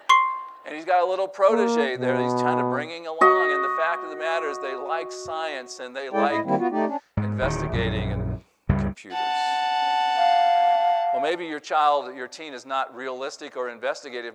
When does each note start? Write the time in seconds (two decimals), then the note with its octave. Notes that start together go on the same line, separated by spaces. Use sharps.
0.09 C6 C#6 C7
1.50 A#3
1.98 B2
3.21 F#4 D#5
6.13 G#3 E4 A4 D5 G5
6.29 A2 E4 D#5
6.45 D#3 G3 A#3 C4 E4
6.58 B3 F4 F#4
6.71 A3 D#4 G4 D5
6.87 C#4 D4
7.17 G#2
7.41 D1 D#3
7.73 A#1 F#2
8.69 C#2 G2 C#3 G3
9.12 F#5 A5
10.17 F5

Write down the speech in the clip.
and he's got a little protege there he's kind of bringing along. And the fact of the matter is, they like science and they like investigating and computers. Well, maybe your child, your teen is not realistic or investigative.